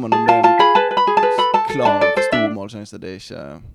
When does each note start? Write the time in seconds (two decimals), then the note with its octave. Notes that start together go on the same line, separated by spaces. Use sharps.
0.12 G#4 A5
0.28 F4 A5
0.43 F4 A5
0.59 G#4 B5
0.75 B4 A5
0.91 B4
0.97 B5
1.07 G#4
1.17 A5
1.23 B4
1.38 A4 B5
1.54 A4 A5
1.70 A4
1.85 D4 A5
2.01 A4 D5
2.17 A4 C5
2.32 D4 E5